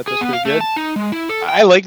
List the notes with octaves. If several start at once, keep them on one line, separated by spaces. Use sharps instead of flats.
G#4
B3
F5
A3
A5
D#4
G#3
E4
A4
G5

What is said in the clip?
thought was pretty good. I like